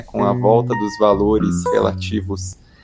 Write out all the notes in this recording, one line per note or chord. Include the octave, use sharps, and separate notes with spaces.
B2
A#5
C#2
F2
B4
F#2